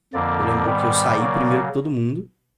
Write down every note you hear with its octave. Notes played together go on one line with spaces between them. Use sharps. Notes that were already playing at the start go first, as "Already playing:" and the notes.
F2 D3 F3 A#3 D5
G#2 D#3 G3 B3
C#3 F#3 A#3